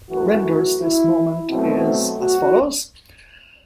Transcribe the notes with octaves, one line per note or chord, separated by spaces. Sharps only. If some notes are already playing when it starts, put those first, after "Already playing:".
F#2 E3 A3 F#4
E4
B2 F#3 A3 C4
F#4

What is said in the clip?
renders this moment is as follows